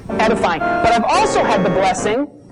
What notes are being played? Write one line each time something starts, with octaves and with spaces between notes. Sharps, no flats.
F#2 G3 A3
E2 D#3 G#3 F4 E5 F5
A2 C3 D#3 E3 D#4 C#5
G2 A#2 C#3 F3 G#3 C4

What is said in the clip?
edifying. But I've also had the blessing